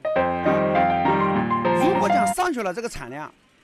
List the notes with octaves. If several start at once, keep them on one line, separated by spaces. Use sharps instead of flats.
D#5
F2 C5
D#3 G3 D#5
F2 F5
G5
D#3 G3 A#5
C6
A#2
C6
F3 A#5
G5
G2 A#5
F5